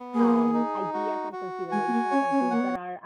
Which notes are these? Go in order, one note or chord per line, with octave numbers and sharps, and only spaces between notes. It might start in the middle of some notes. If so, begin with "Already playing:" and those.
Already playing: B3
A#3 G#4
D#4
F#4
F#4
G#3 G#5
B3
A#3
C#4 C#5
C#4
B3
A#3 F#5
B3